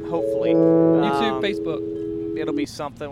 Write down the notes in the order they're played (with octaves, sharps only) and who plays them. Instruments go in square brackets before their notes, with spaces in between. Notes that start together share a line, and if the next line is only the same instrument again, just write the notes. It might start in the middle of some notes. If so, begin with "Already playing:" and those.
Already playing: [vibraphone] E4 G#4
A4 C#5
[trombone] E3 [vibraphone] B4 D5
[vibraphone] B4 D5
A4 C#5
F#4 A4
E4 G#4
E4 G#4
E4
D4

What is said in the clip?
Hopefully, YouTube, Um, Facebook. It'll be something.